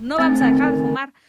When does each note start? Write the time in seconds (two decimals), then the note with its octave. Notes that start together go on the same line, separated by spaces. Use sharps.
0.19 A3 C4
0.41 D#3 C4
0.64 D#3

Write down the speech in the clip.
No vamos a dejar de fumar,